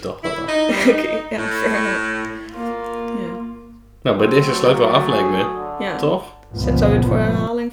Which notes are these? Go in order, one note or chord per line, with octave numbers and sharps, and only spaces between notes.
E4
D#4
G3
D#4
A2
A#3 F4
F#3 A3 C4
A#3
G#4
D3
G1 C#2 A#2 F3 B3